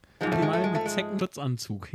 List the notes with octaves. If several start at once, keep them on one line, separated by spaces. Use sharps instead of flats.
G#2 F3 G#3
A3
G#3
A3
G#3
A3
G#3